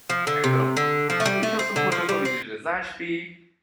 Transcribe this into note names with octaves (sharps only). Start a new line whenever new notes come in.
F3
D3
C3
D3
F3
A3
G3
A3
C4
D3
F3
G3
C4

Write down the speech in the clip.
na którą część osób może powiedzieć, że zaśpi,